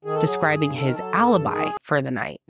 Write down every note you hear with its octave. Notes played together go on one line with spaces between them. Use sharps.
D#3 G#4
A4
F#3 G#4
G2
G2
D#3 A4
A#4
F#3 A4
G2
G2
D#3 G#4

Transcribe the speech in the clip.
describing his alibi for the night.